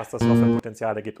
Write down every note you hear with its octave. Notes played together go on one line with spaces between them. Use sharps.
A#2